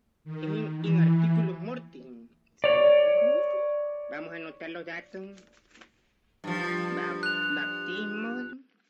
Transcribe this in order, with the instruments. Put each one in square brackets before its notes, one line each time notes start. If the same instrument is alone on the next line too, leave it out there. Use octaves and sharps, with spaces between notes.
[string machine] D#3
E3
[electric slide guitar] C#5 D5
[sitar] G2 F3
[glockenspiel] F#6 F7